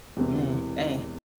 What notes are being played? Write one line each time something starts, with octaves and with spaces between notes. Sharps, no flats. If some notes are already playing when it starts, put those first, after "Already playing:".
E1 E2 C3 E3 C4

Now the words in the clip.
Mm, dang.